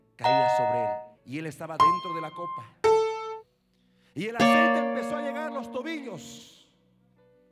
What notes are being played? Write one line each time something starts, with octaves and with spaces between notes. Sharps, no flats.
D#5 F#5 A#5
C6
A4
A#3 C#5 D5